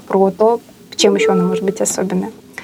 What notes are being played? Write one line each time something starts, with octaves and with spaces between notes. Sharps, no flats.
E4
A#4
D4
A4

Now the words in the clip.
про то, чем еще оно может быть особенное.